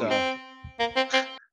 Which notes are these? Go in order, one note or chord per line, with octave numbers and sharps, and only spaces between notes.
C4
A#3
C4
C4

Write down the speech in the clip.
Oh, uh,